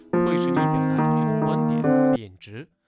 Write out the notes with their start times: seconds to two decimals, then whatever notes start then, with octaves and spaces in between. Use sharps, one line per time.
0.13 F3 A#3
0.42 C4
0.56 D#3
0.70 C4
0.98 D#3 A#3
1.27 A3
1.42 D#3
1.55 A#3
1.84 D3 C4